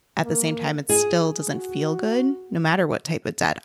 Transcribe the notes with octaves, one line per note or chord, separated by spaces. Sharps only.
A#3
F4 G#4
F#4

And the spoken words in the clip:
at the same time, it still doesn't feel good, no matter what type of debt